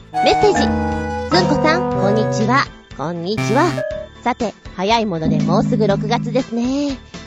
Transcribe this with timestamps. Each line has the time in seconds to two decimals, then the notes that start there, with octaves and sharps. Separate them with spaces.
0.14 D#3 F#5 G#5
0.55 E2 A3 B4 A6
1.32 D#3 G3 B3 C5 A#5
1.95 C3 C#5
3.38 C3 D7
3.77 D5 D#5
5.25 D#3 G#3 A#3 C4